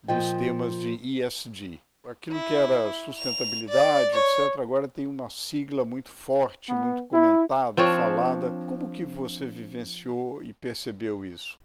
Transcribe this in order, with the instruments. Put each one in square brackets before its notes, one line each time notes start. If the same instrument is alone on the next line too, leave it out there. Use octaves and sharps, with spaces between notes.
[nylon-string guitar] A#2 F3 D#5 G5
[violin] E4
F7
D5
C#5
[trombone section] B3
E4
[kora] F3 C4 D4 C#5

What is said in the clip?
dos temas de ESG? Aquilo que era sustentabilidade, etc., agora tem uma sigla muito forte, muito comentada, falada. Como que você vivenciou e percebeu isso?